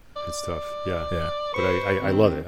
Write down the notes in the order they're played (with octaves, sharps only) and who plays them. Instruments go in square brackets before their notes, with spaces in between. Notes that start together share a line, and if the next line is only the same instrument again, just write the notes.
[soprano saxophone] D5
[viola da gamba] B4 C5 [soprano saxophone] C#6
[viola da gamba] D#3 C4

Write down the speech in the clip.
it's tough. Yeah. Yeah, But I, I I love it.